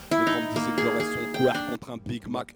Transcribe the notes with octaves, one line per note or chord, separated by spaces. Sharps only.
E4
D#4
A#3
G#4
G#4
G5
D4